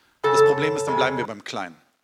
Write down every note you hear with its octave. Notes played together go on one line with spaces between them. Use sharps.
F#2 C#3 A4
F2 C#3 G#3